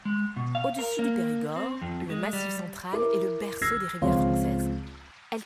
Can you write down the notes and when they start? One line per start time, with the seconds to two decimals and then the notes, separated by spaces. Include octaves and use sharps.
0.05 G#3
0.36 B2
0.55 F5
0.79 A#4
0.99 A#3
1.56 C4
1.82 F2
2.10 G#3
2.33 G3
2.93 E4 A#4 D6
3.62 E6 F6 G#6 A#6 C7
4.02 C#2 F3 C4 C#5 F5 C6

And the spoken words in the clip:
Au-dessus du Périgord, le Massif central est le berceau des rivières françaises. Elle